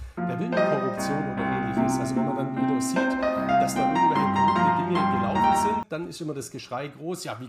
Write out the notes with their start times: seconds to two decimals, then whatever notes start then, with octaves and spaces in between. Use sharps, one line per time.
0.17 F3
0.52 C5
0.57 G3 D#5
0.97 C2
1.37 C2
1.77 C3
2.16 C3
2.56 C4
2.96 C4 C5
3.22 D#5
3.36 C2
3.49 F5
3.75 C4 G5
3.95 A#5
4.15 G2 C6
4.36 A#5
4.48 C6
4.55 F3 A#5
4.95 G2 C6
5.35 D#2 A#5
5.44 G5
5.52 A#5